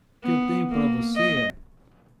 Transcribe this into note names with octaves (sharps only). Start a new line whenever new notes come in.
B3
A#3
D#5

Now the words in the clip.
que eu tenho para você é: